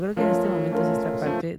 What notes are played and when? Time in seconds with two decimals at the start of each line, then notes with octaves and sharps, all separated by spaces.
0.16 F3 A3 C#4 F4 A#4
0.72 A3 C#4 F4 A#4
1.26 F3 A3